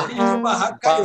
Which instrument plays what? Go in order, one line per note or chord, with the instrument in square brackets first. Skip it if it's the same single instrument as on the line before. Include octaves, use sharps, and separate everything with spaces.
[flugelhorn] G3 [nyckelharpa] A#3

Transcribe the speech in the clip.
paulista e do barraco carioca.